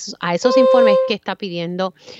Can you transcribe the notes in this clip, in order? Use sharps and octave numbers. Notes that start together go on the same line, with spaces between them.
C5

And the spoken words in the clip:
A esos, informes que está pidiendo